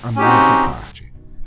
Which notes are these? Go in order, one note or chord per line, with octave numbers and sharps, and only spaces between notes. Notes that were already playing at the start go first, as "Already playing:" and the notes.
C4 C#4 D#4 F#4 G4